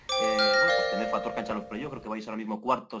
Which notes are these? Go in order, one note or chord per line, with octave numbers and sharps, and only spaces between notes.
C5 G5 D6
D6
C5 G5 F6
A#6
A#4 D5 F5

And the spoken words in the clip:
eh, bueno, pues tener factor cancha a los yo Creo que vais ahora mismo cuarto,